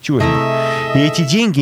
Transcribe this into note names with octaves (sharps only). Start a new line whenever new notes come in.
C3 A3 E4 G#4 A4 D#5 E5 A#5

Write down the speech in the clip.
тюрьмах. И эти деньги